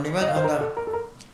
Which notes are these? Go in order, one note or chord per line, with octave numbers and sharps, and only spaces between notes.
D#5
F5
C5
A#4
A4
A#4
A4
A#4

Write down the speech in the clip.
ਨਹੀਂ ਮੈਂ ਖਾਂਦਾ।